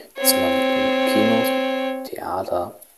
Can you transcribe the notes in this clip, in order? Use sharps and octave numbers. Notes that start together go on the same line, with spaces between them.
C4 C#5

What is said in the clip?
dass man in Kinos, Theater